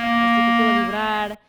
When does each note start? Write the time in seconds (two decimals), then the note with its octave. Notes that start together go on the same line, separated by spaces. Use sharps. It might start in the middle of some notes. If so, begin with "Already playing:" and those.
Already playing: A#3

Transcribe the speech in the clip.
assim com aquilo a vibrar,